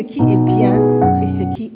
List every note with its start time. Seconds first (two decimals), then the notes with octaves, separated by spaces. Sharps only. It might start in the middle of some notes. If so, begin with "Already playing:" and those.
0.19 B2 D#4
0.47 F#4
0.60 B3
0.74 G#4
1.01 F#2 F#5